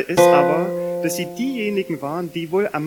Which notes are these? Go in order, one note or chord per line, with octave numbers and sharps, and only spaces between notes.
F3 B4